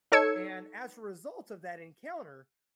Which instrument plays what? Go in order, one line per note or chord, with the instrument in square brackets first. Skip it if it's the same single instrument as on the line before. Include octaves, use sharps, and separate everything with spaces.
[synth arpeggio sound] D#4 A4 C#5 E6 G#6 C#7